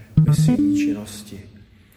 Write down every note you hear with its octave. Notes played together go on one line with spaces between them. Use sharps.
D#3
D3
D#3
B3
D4